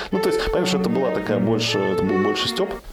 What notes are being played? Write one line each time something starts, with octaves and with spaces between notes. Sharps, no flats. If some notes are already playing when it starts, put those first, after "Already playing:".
A4
F#3
D#4
A#2
A4
F#4
A#3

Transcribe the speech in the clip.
Ну, то есть, понимаешь, это была такая больше, это был больше степ.